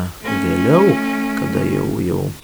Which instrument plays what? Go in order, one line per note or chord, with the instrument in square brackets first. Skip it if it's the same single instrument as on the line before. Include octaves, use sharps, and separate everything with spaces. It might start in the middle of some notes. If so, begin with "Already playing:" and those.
[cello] A3 C#4